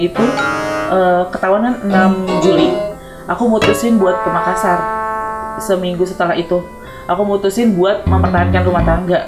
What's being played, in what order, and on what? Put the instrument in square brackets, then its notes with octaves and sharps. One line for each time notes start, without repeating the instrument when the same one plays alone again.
[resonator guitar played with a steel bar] D3 E3 C#4 [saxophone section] F3 C4 [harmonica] G#3
[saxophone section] G#2 [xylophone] G#5 F6
[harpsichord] C2 B3 D#5
E5
G#3 B3 D#4 F#4 G#4 C#5
E4 F4 B4 D5
F3 F#3 G#3 C4 F#4
G#3
[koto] C#5 E5
[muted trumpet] A3
[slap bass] F2
F#3
F#2
F#2
G2
A1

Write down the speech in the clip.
itu eh, ketahuan kan 6 Juli, aku mutusin buat ke Makassar. Seminggu setelah itu, aku mutusin buat mempertahankan rumah tangga.